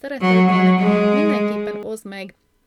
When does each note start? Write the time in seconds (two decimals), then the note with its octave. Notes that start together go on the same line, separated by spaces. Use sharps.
0.21 F#3
0.50 F#3
0.79 G#3